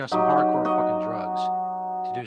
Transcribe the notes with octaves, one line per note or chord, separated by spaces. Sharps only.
F#3 D#4 G4
F#4 D#5